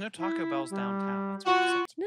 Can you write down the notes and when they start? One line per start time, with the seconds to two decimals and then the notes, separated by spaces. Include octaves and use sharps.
0.18 E4
0.70 G3
1.46 F4 F#4